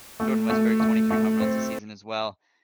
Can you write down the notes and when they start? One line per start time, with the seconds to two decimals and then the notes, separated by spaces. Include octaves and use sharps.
0.20 A3
0.49 A3
0.80 A3
1.10 A3
1.40 C4